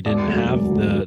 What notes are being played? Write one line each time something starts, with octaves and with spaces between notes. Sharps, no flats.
E1 D5
D2 D3 F#3 A3
E1
D2 D3 F#3 A3